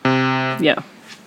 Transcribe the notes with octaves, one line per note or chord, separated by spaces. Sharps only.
C3